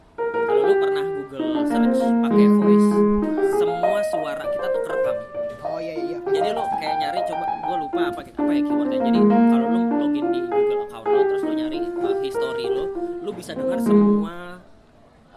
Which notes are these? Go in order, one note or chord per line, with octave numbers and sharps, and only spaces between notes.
A#4
A#4
G#4
G4
D#4
D4
A#3
C4
A#3
G#3
G#3
G#3
D#4
G4
G#4
F5
D#5
D#5
D5
C5
A#4
C5
D5
D5
D#5
F4
G4
F5
D#5
G5
G#5
G5
F5
D#5
G5
G#5
G5
F4
D4
D4
C4
A#3
G#3
A#3
A#3
D4
F4
G#4
G#4
G4
D#4
F4
F4
G4
A#4
G4
F4
C4
A#3
G#3
G#3